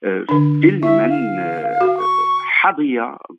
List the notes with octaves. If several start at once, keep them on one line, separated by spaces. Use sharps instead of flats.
D3 D4
E4 E5
F5
F#4
C#6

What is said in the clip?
فيلما حظي